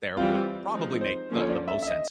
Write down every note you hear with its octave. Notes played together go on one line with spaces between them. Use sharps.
E3 G3 C4 F4
F3 G#3 C4 D#4
C5
D3 F3 A#3 C#4
C#5
D5
E5
E5
D#5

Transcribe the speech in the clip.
there would probably make the, the most sense